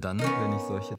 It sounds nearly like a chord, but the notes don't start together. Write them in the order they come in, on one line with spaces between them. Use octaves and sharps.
D#4 A#4 C#4 B3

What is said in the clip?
dann, wenn ich solche